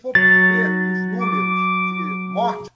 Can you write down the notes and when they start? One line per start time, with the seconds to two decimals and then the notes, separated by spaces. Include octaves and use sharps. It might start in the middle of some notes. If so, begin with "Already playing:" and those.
0.15 F#3 A6
0.51 D#4
1.20 D6
2.38 G#4